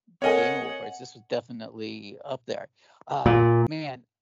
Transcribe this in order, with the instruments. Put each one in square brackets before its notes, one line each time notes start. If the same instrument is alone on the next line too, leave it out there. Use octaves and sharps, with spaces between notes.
[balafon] C4 A4 A#4 [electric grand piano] C#5 D#5 G#5 [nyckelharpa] F#5
[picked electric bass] A#2